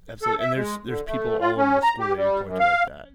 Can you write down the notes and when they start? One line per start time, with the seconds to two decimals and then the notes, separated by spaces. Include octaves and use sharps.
0.22 A4
0.40 E5
0.57 G#3
0.87 D3
1.07 A3
1.40 F4
1.57 C#4
1.83 A#5
1.99 G4
2.17 G3
2.46 F#2
2.59 F5